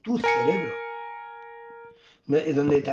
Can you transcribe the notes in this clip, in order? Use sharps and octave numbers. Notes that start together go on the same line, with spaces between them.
A#4 G#5 C#7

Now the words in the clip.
tu cerebro. Eh, donde